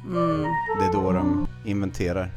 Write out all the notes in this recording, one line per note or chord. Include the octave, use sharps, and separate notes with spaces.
D5
E2
A#5
A4
F3
F#3
D4
F3